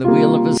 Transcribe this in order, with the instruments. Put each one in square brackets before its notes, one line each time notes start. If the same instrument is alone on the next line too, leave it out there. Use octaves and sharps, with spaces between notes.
[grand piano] C3 G3 A#3 F4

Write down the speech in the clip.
the wheel of his